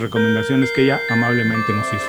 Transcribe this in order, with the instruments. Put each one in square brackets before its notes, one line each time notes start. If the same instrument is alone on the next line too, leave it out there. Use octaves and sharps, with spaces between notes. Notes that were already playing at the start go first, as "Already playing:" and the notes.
Already playing: [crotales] G7
[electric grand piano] A#4 [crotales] G6
[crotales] C7
A6
D6